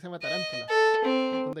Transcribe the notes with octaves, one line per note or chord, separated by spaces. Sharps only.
D#5
A4
C4